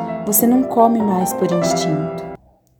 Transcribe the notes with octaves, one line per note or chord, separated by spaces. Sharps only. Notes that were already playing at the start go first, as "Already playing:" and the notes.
Already playing: F2 E3 A3 F5 A#5
E5
C2 A#2 G3
D5
E5
F5
G5
C2 A#2 A3 A#5
A5
G5
C5
C5
D5
F2 E3 G3 E5
F5
E5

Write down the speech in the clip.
você não come mais por instinto.